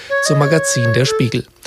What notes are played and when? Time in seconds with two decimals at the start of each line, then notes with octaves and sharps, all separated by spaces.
0.09 C#5
0.25 D#5
0.41 C#5
1.05 A4